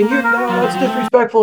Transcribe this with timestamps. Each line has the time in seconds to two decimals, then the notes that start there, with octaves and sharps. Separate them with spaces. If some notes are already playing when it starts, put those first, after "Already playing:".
Already playing: A#3
0.11 C5
0.24 A#4
0.37 F#4
0.49 F#3 F4
0.62 F3 C4
0.75 F#3 C4
0.87 A3 C4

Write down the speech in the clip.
And you're, no, that's disrespectful.